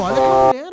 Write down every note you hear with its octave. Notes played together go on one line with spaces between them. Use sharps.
C3